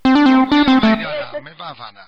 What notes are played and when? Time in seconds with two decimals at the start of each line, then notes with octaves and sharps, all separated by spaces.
0.05 C4
0.15 D4
0.26 C4
0.52 D4
0.68 C4
0.83 A3